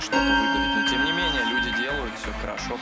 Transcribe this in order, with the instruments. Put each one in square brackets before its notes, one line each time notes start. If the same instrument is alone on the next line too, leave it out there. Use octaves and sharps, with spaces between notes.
[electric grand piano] C#4 C5 [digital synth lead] A#5 [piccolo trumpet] G6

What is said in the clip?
что-то выдавить. Но тем не менее, люди делают все хорошо,